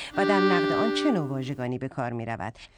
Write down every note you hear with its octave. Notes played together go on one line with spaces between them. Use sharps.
D4 G4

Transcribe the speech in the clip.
و در نقد آن چه نوع واژگانی به کار می رود.